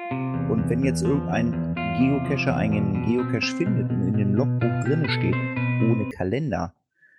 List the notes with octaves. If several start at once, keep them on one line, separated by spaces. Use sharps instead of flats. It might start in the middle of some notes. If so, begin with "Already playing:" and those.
Already playing: F4
C3
E2
E2
E2
F3
E2
E2
E2 F4
C3
F3
E2
B2
B2
C4
C4
B2
B2
B2
B2
B2 F4
B2 G4
B4
B2 A4
C4 C5
B2 B4
C4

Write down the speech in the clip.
und wenn jetzt irgendein Geocacher einen Geocache findet und in dem Logbuch drinne steht, ohne Kalender,